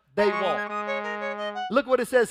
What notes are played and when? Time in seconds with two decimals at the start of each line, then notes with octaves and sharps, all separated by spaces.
0.18 G#3 A#5
0.31 C#6
0.44 D#6
0.56 G#6
0.66 C#6
0.69 G#3 D#6
0.86 C#5
1.03 A#4
1.20 C#5
1.37 D#5
1.54 F#5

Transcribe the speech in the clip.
they want. Look what it says.